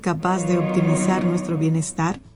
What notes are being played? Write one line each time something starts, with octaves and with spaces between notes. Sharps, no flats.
D#3 F#3 B3 D#4 F4 C#5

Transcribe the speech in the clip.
capaz de optimizar nuestro bienestar,